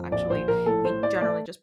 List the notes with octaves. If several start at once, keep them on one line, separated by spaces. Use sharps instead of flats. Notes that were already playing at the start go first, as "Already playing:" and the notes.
Already playing: F2
A#1 D5
A#1 C5
A#1 A#4
A2 A4
A2 C5
A2 D5
A3 D5